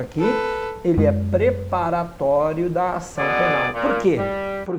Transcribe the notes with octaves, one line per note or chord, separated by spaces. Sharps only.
A4 B4
F#2 G#3
B2 D3 B3 G#4 D5
A#2
G3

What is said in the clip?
aqui, ele é preparatório da ação penal. Por quê? Por